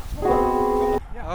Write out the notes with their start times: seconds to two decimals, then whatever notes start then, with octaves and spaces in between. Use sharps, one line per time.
0.22 G#4
0.25 F#4
0.27 B3
0.30 C4